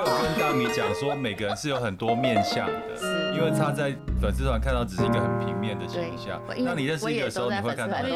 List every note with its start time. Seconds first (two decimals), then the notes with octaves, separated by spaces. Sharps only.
0.06 F#4 A#4 D#5
0.38 A4 D#7
0.69 A#5
2.08 F5
2.24 E5
2.36 F5
2.51 A#3
2.67 A4
3.02 F#3 D#5 F6
3.36 C#3 E3 G#3 D#4
4.08 B1
4.98 A#2 G3